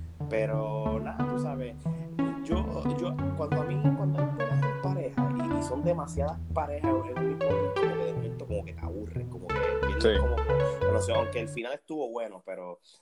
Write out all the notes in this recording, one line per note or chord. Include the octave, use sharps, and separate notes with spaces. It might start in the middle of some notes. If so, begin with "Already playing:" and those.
Already playing: E2
D3
D3
D2 A3
D3 B3
D2
E3
E3 C#4
D2 A3
D3 B3
F#2 C#4
D3 B3
D3 C#4
C#3 D4
C#5
C#3
B4
C#3
C#3 B3
E4
E2 D4
E3
E2
E2
G2 E4
E3 G4
C#5
G2 B4
G4
E3 A4
B2
E2
E2
B2
C#2 A4
B4
A4
C#2 B4
C#2 B4
A4
C#3 B4
C#5
F#2 B4
D3 C#5